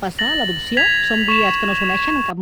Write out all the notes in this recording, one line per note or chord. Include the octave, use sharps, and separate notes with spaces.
A6 A#6 F#7
G#6 B6 F7
C#6 E7